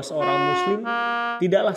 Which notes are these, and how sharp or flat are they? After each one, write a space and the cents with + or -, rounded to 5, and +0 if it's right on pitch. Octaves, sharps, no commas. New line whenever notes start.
F#4 -40
A#3 +25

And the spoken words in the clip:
seorang muslim tidaklah